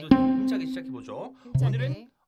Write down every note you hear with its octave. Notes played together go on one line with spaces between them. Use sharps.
C4
C3